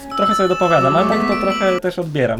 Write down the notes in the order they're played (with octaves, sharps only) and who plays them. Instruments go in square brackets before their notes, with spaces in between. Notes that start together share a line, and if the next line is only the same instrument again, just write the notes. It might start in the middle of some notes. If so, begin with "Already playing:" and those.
Already playing: [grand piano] C#4
[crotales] E6
A6
E7
D6
[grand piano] F#3
[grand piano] G#3 [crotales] D6
[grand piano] A3
[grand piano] B3 [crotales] B6
[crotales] D7
F#7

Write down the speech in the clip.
trochę sobie dopowiadam, ale tak to trochę też odbieram.